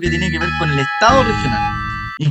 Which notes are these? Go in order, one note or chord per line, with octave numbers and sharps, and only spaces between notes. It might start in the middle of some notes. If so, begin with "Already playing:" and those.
D#2 A6 B6
G#5 E6
D#1 A1 G#2 D6 G6 B6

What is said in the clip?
que tiene que ver con el Estado regional, y